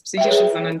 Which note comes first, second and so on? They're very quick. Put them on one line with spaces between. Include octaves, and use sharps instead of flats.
E5 G5 B4 C#5 G#4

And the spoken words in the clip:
Psychische, sondern